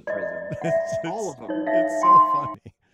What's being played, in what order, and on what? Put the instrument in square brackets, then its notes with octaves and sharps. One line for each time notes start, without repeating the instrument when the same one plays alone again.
[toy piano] D5 D#5
E5 F#5
D#4 C#5
D#4 E5 F5
G5 C6